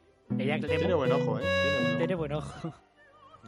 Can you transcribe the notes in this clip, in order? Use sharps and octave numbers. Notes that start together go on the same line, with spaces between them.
B2 G#3 B3
F#2 B4
C#3 E3 B3 B4
F#2 C#5
C#3 E3 B3
C#2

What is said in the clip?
de Jack Lemmon. Tiene buen ojo, ¿eh? Tiene buen ojo. Tiene buen ojo.